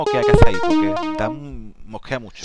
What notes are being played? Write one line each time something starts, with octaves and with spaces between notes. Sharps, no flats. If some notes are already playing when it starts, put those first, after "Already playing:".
G#4
G#4
A#4
A#4
F4
D#4
F4
D#4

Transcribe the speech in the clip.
o qué hay que hacer ahí? Porque da mosquea mucho.